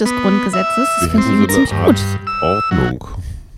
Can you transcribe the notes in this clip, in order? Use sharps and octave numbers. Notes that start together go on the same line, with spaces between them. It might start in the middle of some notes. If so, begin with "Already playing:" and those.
B3
E5
C4
A#4
G2
E6
F#3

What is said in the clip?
des Grundgesetzes. Das finde ich irgendwie so ziemlich Art gut. Ordnung.